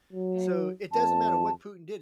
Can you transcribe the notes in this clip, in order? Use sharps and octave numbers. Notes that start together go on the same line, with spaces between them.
F#3
F2 A5